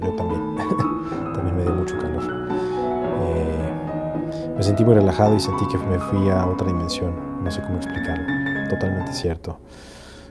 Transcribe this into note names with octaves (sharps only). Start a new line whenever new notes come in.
A3 A5
A5
D#2 B5
D#2 C#6
B5
C#6
E6
E3 D#6
E6
G#1
E6
D#6
G#1
F#3 D#6
G#6
B1
B1 E6
F#6
F#3 A5
G#5
B3
E5
F#5
E2 C#5
B4
G#3 B4
D#2 C#5
D#2 D#5
E3 D#5
B3
E5
D#5
D#2 E5
F#3 G#5
C#2 A5
C#6
C#2 B5
G#3 C#6
D#6
B3
B5
C#6
F#2
B5
G#3 C#6
B3
C#2
G#3 G#6
F#2
G#6
A6
F#2
G#6
C#3 A6
A6
G#3 G#6
E1
A5